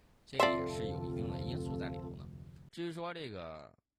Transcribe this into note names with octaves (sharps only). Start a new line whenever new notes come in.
F1 D2 C4 F4 A4 D5 E5 C6